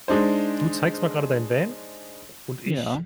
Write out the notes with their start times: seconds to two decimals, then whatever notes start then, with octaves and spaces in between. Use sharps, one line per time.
0.08 G#3 D4 D#4 C5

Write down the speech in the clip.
du zeigst mal gerade deinen Van und ich ja.